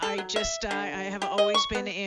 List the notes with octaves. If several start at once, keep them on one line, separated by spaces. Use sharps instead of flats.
A4
F#3
E5
D3
G4
D#5
C#6
B3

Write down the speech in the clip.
I just uh, I have always been I-